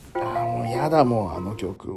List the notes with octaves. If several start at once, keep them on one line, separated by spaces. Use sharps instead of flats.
F4 C5 G5
C6
F5
F5
G5
F4 C5
C6
A#5
F4 A#4 C6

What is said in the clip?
あもうやだ、もうあの曲。